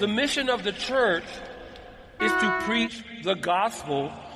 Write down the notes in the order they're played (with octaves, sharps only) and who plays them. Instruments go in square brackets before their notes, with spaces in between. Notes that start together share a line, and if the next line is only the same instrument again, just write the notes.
[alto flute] E4 [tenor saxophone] F#4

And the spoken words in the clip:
The mission of the church is to preach the gospel